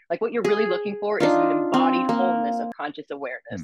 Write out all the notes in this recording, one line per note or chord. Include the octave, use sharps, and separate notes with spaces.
G#4
D4 D#4 F4
C4
A#3